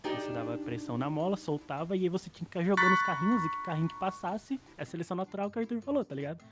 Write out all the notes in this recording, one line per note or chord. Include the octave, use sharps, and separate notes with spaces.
D4 D#4 G4
A#5 B5 C#6 F#6 A6 B6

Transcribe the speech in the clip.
você dava pressão na mola, soltava e aí você tinha que ficar jogando os carrinhos e que carrinho que passasse é a seleção natural que o Arthur falou, tá ligado?